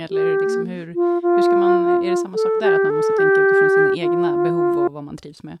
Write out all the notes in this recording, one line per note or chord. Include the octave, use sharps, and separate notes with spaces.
G4
F4
F4
A4
G4
A4
G4
F4